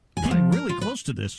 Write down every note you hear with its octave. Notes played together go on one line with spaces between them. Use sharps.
G#5
F3
A#4
F4
B4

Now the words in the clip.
Came Right. really close to this.